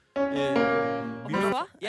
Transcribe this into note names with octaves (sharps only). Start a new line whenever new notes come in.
C#4
C#4
A#3
G3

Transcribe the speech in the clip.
Øhm, Og hvorfor? fra- Ja.